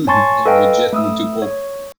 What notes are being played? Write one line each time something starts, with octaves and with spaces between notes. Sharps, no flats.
C#5 G#5 A5 C6 C#6 A6
A4 B4 D#5 F5 G5
A3 D#6 E6
C#5